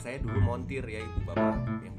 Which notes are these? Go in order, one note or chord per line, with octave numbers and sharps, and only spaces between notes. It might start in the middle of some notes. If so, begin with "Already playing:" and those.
B2
A2
G2
F2
F2
G2
A2
B2
A2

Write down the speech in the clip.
saya dulu montir ya ibu bapak yang